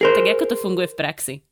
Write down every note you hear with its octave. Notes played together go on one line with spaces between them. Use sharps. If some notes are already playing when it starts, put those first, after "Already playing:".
G#4 A#4 C5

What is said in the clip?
Tak ako to funguje v praxi?